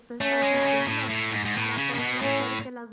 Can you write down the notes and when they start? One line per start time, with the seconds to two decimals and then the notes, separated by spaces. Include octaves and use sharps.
0.21 A3 C#4
0.43 G#3
0.54 B2
0.65 C#3
0.88 A2
1.09 A2
1.32 G#2
1.45 G#2
1.55 A2
1.78 C#3
1.95 C#3
1.99 B2
2.21 A2 C#4